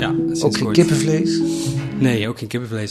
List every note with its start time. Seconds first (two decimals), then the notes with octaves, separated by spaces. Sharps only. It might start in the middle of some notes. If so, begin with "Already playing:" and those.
Already playing: C#3 E3
0.18 B3
0.43 G#3
0.67 E3
0.92 G#3
1.16 E3
1.41 C#4
1.65 C#3
1.90 G#3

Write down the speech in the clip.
Ja. Ook geen kippenvlees? Nee, ook geen kippenvlees.